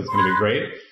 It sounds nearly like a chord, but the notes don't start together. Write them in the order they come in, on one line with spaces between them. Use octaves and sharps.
C6 B5 G#6 F#6